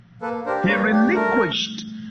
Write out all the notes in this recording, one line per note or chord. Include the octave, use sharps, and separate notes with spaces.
A#3 A4 B4
D4 G4 A#4 C5
A#3 B4 C#5
D4 G4
A3 A#4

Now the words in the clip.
He relinquished,